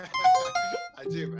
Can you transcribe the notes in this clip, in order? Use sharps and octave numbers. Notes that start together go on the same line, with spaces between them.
C6
F#5
C5
D#6
F5